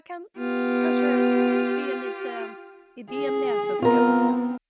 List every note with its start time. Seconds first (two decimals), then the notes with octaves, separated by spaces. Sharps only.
0.39 B3 F4 G4
3.10 G#4
3.82 B3 C4 F4 A#4